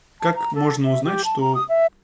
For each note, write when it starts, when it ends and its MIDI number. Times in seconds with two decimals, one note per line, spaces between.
0.20 0.34 81
0.35 0.54 82
0.55 0.75 69
0.85 1.01 76
1.04 1.21 67
1.24 1.38 81
1.40 1.52 82
1.54 1.63 87
1.69 1.86 76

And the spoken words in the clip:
как можно узнать, что